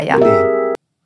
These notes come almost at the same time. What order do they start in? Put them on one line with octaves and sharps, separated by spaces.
C4 A#4 G4 E5 G#4